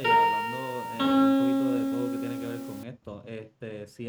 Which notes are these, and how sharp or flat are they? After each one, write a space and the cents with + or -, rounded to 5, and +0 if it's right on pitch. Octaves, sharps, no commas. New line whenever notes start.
A#4 -15
C#4 -35